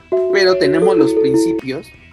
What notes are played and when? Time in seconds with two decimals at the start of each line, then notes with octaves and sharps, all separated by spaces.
0.12 F#4 E5
0.30 F#4
0.47 C#5
0.64 F#4
0.82 A4
0.99 E4
1.17 A4
1.34 E4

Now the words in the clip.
Pero tenemos los principios,